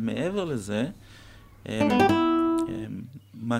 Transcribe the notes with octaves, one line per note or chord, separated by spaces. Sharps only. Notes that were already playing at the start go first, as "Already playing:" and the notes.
D4
B3
G4
E4